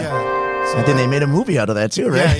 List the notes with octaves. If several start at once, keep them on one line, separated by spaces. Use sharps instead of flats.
D3 A#3 C4 G4 C5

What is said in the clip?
yeah. So I think I- they made a movie out of that too, yeah, right?